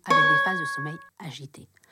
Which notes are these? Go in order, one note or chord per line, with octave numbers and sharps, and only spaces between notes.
C#5